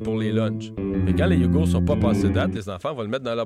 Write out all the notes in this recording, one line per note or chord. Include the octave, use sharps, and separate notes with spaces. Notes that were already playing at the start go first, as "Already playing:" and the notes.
Already playing: A2
G2
F#2
F2
A2
G#2
G2
F#2